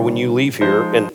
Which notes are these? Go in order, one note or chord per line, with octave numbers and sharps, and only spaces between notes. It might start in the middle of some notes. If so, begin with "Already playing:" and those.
Already playing: C3 D#3 G3
F3 G#3 D#4 C5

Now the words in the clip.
when you leave here and,